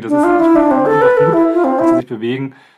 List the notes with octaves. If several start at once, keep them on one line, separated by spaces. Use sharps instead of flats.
D4
F4
E4
D4
C4
A4
B4
A4
E4
F4
C4
E4